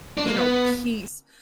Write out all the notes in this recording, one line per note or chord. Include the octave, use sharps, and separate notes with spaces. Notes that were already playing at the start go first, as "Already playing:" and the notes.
D4
A#3
B3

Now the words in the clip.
you know piece